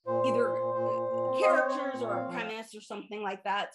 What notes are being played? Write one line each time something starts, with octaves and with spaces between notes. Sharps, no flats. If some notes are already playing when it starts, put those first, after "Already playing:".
A#2 C5
A#2
A#2
A#2
A#2 C5
A#2
A#2
C4
C4 D#5
C#5
C4 C5
C#5
C4
A#2
C4 F5
F3